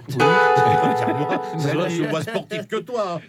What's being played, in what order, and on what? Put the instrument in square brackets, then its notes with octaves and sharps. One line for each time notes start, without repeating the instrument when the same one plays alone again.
[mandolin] B3 G#4 A4 B4